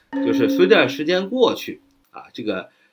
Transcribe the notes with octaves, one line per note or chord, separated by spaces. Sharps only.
C#4 C5